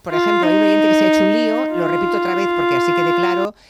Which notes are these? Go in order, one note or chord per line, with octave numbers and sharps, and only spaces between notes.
F4
D#4
F4